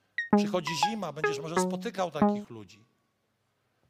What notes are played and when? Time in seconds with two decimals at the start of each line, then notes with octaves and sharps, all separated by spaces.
0.18 A#6
0.33 G#3
0.67 B5
0.83 G#5
1.24 G#4
1.57 F#3
2.22 G#3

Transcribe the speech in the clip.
Przychodzi zima, będziesz może spotykał takich ludzi.